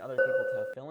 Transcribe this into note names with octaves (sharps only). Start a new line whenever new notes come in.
C5